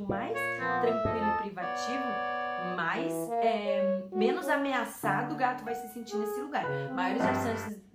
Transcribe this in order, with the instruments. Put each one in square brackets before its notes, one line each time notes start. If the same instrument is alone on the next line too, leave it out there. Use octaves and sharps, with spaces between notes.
[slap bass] A#2
[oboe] C#5
[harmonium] F3 B3 [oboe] C4
[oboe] E5
[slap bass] F2 [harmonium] A4 D#5
[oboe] A5
[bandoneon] B3 C#5 D5
[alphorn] E3
A#3
C#5
F#4
C#4
[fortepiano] D3
F#5
[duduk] G#4
[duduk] C#3 [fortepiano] B4
[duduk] C4
[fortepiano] A#1 G2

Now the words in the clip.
mais tranquilo e privativo, mais é, menos ameaçado o gato vai se sentir nesse lugar. Maiores as chances,